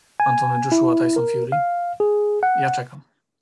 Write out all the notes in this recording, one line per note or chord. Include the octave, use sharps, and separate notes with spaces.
G#5
E4
A#4
F5
G#4
F#5